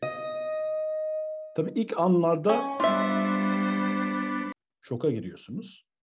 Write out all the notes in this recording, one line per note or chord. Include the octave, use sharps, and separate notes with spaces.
D#5
C#4
G3 B3 D4 F4 C5 E5